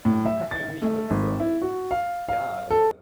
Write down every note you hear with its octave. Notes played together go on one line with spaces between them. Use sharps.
A2
E5
A6
A3
G#1
E4
F#4
F5
F5
A4